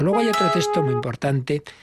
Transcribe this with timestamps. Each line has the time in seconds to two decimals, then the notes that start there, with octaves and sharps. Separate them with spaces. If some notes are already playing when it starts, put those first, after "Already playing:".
0.12 G#4
0.33 E5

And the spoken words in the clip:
Luego hay otro texto muy importante